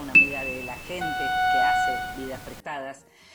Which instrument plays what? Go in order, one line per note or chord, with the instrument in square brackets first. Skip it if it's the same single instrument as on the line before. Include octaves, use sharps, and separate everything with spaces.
[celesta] E7
[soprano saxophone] F#5